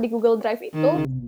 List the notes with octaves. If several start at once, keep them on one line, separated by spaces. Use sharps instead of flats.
D#3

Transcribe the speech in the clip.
di Google Drive itu